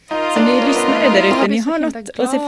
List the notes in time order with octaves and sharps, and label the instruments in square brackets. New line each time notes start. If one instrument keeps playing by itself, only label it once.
[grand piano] D#4 [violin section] F4 A#4 D#5
[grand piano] D4
C#4
B3
A3
D#4
E4
E4